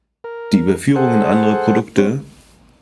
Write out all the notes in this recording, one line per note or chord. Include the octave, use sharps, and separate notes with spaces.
A#4
G#4 A4 C5 F#5
F#3 C4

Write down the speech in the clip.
die Überführung in andere Produkte